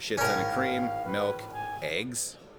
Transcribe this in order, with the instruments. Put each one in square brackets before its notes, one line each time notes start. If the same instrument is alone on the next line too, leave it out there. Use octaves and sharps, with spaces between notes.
[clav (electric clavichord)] G#1 A2 [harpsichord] C#4 A#4 [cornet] F5
[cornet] B4
G#5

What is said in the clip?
shit ton of cream, milk, eggs,